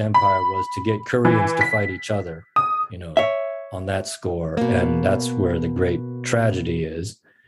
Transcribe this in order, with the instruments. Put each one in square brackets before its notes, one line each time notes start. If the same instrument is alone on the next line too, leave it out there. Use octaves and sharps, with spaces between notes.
[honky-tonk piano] B5
E3
B6
D#6
[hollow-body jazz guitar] C#5 E5
[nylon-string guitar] B2 A#3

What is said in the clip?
empire was to get Koreans to fight each other, you know, on that score, and that's where the great tragedy is